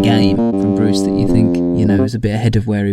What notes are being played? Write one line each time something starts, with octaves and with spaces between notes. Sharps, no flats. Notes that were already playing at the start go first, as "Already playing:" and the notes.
Already playing: G2
A#2
G2
F2
G2
C3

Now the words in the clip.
game from Bruce that you think you know is a bit ahead of where he